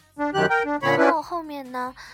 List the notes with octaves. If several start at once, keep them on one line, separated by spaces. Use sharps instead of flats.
D4
F#2 D#3 G4 F#6
A#4 G5
D4
A#2 D3 C#5 B5
C#4 D4 E4 B4